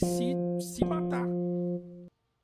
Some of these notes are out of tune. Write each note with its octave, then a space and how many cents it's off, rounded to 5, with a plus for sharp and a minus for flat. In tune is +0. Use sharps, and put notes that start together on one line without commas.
F3 +5
F3 +15